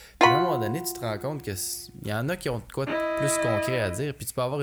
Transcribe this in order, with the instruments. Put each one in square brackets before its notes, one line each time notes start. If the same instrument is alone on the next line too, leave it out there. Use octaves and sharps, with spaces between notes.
[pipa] F4 F#4 B5
[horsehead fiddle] E4 D#5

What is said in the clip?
puis là, à un moment donné, tu te rends compte qu'il y en a qui ont de quoi plus concret à dire, puis tu peux avoir